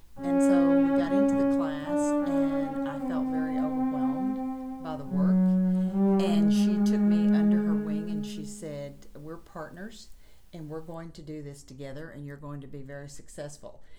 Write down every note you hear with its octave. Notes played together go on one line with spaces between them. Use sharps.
C#4
C#4
D4
C#4
C#4
C4
F#3
G3
G#3